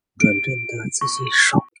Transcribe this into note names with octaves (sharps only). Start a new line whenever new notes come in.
D7
C#6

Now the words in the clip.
转正的自己手